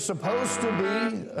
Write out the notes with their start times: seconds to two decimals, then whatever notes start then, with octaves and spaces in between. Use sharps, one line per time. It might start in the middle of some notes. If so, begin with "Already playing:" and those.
0.23 G2 E3
0.82 A3 C#4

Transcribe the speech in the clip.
supposed to be uh,